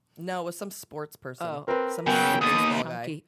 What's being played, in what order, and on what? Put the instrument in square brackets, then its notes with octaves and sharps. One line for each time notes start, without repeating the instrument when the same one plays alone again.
[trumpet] C4 [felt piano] A#4 B4
[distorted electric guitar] C#3 F#3 [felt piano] B3 A#4 G#5 [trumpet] G5
[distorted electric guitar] D#2 [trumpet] D#6